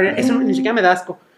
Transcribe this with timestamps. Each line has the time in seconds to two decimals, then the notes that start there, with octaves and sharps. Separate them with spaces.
0.07 D4
0.12 D#5
0.17 B3
0.23 C4